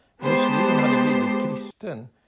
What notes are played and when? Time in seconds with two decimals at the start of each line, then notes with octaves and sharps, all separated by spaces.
0.22 G#3 B3 G4 C5 A5